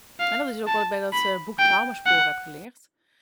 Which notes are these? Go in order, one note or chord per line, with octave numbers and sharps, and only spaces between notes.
F5
A5
B5
G5
F#5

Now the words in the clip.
En dat is ook wat ik bij dat eh, boek Traumasporen heb geleerd.